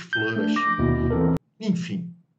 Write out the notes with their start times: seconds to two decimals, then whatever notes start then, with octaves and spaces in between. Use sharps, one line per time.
0.13 G6
0.36 A3 D4
0.56 D6 A#6
0.78 D#2 B2 E4
1.11 E3 C4 A4 A#4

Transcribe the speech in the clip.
flush, enfim.